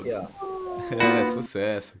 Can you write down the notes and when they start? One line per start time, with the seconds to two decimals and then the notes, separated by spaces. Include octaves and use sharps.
1.00 A#3 B3 F4 F#4 B5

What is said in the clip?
Aqui, ó. É, sucesso.